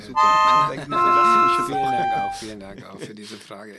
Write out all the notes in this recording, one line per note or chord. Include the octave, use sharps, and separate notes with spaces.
D#5 A5 C6
F4 E6
G5